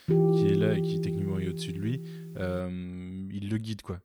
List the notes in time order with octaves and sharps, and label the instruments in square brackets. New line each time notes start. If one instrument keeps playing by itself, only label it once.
[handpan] E3 F4 G4